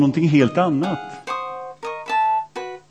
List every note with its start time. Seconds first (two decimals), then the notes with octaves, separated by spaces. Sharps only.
0.40 D#5
0.83 G#4 F5 F#5
1.27 C5 F#5 C#6 D#6
1.83 A#4 D#5 C#6
2.06 B4 E5 A5
2.56 F#4 B4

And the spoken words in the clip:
någonting helt annat.